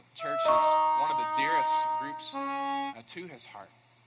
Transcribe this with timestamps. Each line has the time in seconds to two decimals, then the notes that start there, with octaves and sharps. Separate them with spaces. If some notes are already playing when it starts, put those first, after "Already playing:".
0.21 E5
0.45 D#4 D#5 C#6
2.34 C#4